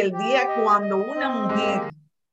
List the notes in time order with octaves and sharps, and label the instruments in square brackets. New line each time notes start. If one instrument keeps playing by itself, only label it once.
[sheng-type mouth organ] G4
D#5
D#5
C4
[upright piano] G#3 [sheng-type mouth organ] G4
[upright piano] A#3